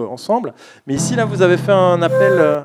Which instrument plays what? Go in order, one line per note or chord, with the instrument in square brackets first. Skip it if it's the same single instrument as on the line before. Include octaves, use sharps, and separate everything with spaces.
[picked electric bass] C3 E3 G#3
[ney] C5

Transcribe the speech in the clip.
euh, ensemble. Mais ici, là, vous avez fait un appel, euh,